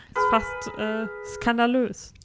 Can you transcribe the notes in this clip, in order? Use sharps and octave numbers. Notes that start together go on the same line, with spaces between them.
G#4 A#4 B4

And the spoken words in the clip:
Ist fast äh, skandalös.